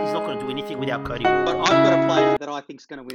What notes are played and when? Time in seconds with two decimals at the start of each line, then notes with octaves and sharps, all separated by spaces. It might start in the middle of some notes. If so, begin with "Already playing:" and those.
Already playing: G#3 D#4 G#4
0.33 G#3
0.78 C#3
1.25 D#4 F#4 F#5
1.71 C#3 E4 E5
2.17 D#4 G#4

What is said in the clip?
is not going to do anything without Cody Walker. But I've got a player that I think is going to win.